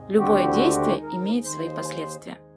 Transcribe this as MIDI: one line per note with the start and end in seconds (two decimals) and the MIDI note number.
0.19 0.94 38
0.19 0.94 50
0.19 0.94 60
0.19 0.94 66
0.19 0.94 67
1.02 1.30 70
1.44 2.16 39
1.44 2.16 72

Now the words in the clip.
Любое действие имеет свои последствия.